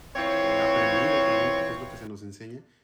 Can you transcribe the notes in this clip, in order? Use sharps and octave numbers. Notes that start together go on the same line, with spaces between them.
E3 C4 F4 C#5